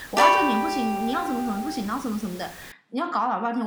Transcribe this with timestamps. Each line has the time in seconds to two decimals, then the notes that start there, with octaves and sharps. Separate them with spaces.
0.17 G4 D5 B5 C#6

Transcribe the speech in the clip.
我要救你也不行，你要什么什么不行，然后什么什么的，你要搞老半天。